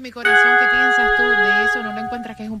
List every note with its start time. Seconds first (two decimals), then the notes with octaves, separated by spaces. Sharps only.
0.25 G#4 F#5